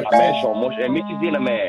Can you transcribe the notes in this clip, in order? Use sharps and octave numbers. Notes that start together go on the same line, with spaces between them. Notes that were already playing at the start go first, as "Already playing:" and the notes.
A3 D5 F5 G#5
G3
G#3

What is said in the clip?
γραμμές ξέρεις, όμως, εμείς τις δίναμε.